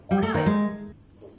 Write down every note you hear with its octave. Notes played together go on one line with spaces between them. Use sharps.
G3
A3
D#3
G#3